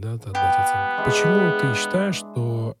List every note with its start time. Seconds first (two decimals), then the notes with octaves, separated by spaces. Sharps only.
0.35 B3 G4
0.98 G#3 D4 E4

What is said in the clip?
да, отдать оценку. Почему ты считаешь, что